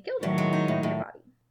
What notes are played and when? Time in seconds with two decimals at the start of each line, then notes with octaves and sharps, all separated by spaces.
0.23 A2 D#3 F#3
0.38 G#3
0.53 D#4
0.68 A2
0.83 A2